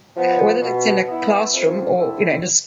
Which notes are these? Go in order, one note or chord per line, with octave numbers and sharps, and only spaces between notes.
F3 B3
B2
B3 E4
F2
D3 A3 C4 E4